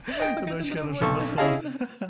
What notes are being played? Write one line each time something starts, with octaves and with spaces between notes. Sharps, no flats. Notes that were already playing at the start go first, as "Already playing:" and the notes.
D#5 G5
B1 A4 C#6
C#4 E4 G#4 D#5 F5 A5